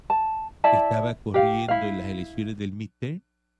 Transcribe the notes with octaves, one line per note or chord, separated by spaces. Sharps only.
A5
E4 D5 E5 A5
G4 F5
E4 F5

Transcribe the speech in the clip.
estaba corriendo en las elecciones del midterm?